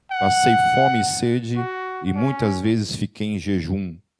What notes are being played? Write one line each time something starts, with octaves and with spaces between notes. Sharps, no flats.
F#5
F#4
C#4